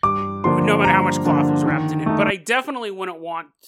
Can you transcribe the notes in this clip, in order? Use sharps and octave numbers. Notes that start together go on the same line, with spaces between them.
G2 D6
D3 F3 A#3 D4 C6
G2 A#5
D3 F3 A#3 D4
D#3
A3 D#4